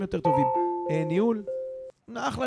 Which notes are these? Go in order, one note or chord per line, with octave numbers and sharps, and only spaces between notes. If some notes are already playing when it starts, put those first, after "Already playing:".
Already playing: G4
C5 A5
A#5
A5
F4 A5
C5
G4
C5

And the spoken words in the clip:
יותר טובים. אה, ניהול, אחלה